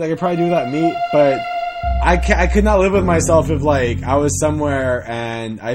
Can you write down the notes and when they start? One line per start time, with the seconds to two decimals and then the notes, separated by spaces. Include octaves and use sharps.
0.19 F5
1.83 B1
2.93 F#1 F2